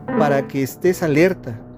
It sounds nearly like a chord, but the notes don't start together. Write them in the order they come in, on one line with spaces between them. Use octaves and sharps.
C4 B3 A3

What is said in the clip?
para que estés alerta.